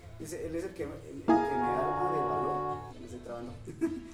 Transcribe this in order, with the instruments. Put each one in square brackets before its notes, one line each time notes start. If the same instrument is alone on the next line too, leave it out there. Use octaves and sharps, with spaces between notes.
[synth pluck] A#3 E4 G#4 [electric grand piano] F5 G#5 A#5
[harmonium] D3 F#4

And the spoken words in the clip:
Dice, Él es el que, el, que me arma de valor, ya no estoy.